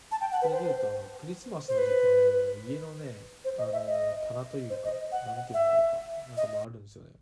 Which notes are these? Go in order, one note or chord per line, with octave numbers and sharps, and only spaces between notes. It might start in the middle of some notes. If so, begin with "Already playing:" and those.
A5
G5
F#5
B4
C5
C5
B4
C5
D#5
E5
D#5
C5
D#5
F#5
E5
D#5